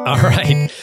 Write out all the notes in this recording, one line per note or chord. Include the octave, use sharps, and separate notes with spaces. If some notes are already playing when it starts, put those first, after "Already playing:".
Already playing: B3 D4
B2
D3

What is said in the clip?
All right.